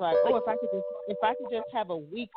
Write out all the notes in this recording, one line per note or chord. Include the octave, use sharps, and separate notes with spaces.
B4 D5